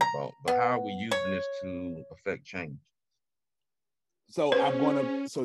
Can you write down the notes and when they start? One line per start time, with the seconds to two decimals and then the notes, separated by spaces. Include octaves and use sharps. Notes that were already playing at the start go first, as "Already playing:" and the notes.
0.01 A#5
0.48 B3
1.11 C#5
4.52 C#4 G#4 B4 C5